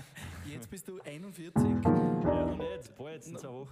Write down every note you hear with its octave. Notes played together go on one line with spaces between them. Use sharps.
E2 G#2 B2
B2 D#3 F3 F#3 G#3 A#3
B1 E2 D4 D#4 D5 A#5
B4